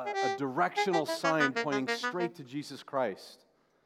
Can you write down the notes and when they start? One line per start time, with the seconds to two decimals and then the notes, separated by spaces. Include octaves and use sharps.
0.06 G#4
0.13 G4
0.77 G#4
0.93 G4
1.08 E4
1.24 C#4
1.40 B3
1.56 A#3
1.72 G#3
1.88 A#3
2.03 B3
2.20 A#3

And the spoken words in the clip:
a directional sign pointing straight to Jesus Christ.